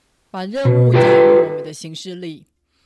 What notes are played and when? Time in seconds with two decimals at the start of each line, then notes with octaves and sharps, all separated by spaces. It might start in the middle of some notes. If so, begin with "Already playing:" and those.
0.65 B2
0.94 F4 G4 A4 B4 G5